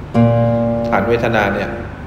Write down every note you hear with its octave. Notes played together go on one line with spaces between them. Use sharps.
A#2 A#3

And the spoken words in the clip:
ฐานเวทนาเนี่ย